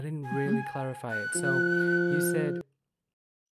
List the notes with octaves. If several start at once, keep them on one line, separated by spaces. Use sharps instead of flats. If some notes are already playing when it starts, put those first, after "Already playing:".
G#5
F#6
F3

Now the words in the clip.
didn't really mm-hmm. clarify it. So you said